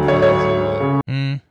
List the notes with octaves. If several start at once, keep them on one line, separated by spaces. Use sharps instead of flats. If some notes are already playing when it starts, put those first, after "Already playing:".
Already playing: D2 D3 F#3
C#5
C#5
C#3